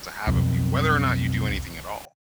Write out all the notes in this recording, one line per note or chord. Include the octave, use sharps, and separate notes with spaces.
B1 F2 D#3 C4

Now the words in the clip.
to have of you, whether or not you do anything at all.